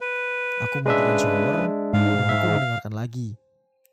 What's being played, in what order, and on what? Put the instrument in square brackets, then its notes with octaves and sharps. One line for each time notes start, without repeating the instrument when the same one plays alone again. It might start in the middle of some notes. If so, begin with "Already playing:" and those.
[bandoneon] B4
[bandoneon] C#3 B4 [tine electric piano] G#3 D4 E5
[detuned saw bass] G#2 [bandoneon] F5
[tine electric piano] E5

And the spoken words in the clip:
Aku matikan shower dan aku mendengarkan lagi.